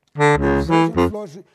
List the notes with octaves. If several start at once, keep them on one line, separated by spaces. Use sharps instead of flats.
D3
C#2
E3
F2